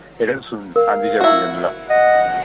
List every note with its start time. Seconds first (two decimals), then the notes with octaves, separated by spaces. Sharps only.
0.76 A#4 F5
1.20 E4 F#4
1.90 D#5 F#5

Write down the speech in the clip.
erantzun handi jauki gendula.